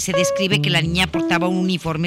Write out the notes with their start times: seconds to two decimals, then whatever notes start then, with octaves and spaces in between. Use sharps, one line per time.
0.14 C#5
0.52 D3
0.86 D#2
1.14 E4